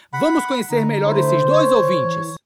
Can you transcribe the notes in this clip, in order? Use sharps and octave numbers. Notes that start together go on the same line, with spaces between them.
F#5 B5
D3 D#4
A3 E4 C5
C#5
E3